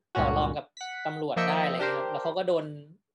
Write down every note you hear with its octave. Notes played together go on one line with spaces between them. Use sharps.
C#2 G2 A#2 C#4 F#4
F#5 B6
F3 A#3 D#5 E5 G5 C#7
D4 G4 A#4 C5